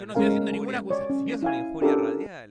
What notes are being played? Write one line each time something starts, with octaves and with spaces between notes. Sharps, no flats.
G#3 A3 C#4 A#4 F5 G#5
C#5 D5
C#4
E4 F5 G#5
C#4 D4 F4 G4 A4 A#4